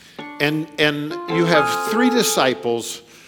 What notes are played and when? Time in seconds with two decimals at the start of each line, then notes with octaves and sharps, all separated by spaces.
0.19 D4 C#6
1.10 F4
1.28 C4 A4 A5
1.53 G#5 D#6 F6
1.86 G#4 A4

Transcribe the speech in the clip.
And, and you have three disciples